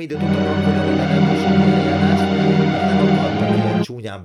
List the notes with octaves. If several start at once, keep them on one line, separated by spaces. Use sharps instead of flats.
F#2 D#3 G3 F#5
F5
F#5
A2 F3 G#3 G5